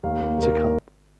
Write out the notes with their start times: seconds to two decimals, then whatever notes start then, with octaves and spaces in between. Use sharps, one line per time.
0.03 D#2 F5
0.21 A#3
0.38 D#2 A#4
0.55 A#3